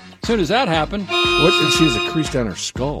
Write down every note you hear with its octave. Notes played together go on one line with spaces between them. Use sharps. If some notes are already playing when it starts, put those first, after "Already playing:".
F4 D#6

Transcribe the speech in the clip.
As soon as that happened, What? She's a crease down her skull.